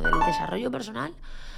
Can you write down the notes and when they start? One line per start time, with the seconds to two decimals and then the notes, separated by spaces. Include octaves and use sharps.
0.05 F#6
0.13 C#6
0.21 A5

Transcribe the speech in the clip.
del desarrollo personal,